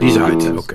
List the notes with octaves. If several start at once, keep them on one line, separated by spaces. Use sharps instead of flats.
E2